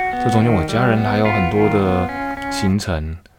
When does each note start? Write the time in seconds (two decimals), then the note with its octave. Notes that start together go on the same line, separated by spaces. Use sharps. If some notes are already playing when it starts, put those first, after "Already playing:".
Already playing: F#4
0.13 B3
0.41 D#3
0.69 G3
0.97 B3
1.25 B3 F4
1.52 D#3
1.80 B3
2.09 C#4
2.37 C#4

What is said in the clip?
这中间我家人还有很多的行程，